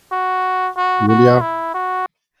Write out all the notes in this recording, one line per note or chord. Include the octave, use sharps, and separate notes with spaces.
F#4
F#4
F#4
E4
F#4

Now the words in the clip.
Iulia?